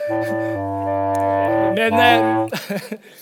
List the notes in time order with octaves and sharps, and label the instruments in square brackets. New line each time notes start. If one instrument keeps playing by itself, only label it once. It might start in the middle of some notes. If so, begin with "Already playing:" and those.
Already playing: [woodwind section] D5
[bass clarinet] A2
A2
G2
[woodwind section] D5
[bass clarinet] A2
G2
[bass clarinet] A2 [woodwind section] C#5